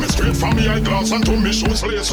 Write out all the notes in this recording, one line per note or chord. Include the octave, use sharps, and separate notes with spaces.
D#2 C#3 F3
A#1 D3 A3 A#3
A3